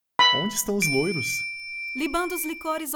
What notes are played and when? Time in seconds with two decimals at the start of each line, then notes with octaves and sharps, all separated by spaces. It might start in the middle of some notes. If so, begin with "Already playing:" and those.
0.19 B5
0.82 D7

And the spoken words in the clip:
Onde estão os loiros? Libando os licores